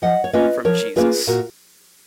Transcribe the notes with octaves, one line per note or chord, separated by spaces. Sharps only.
F3 D#5 F#5
C#5
A#3 C#4 F4 B4 D#5
F3 A#4 C#5
A#3 C#4 F4 G#4 B4
A#2 F#4 A#4